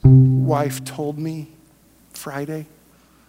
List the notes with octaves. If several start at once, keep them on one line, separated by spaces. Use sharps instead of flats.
C3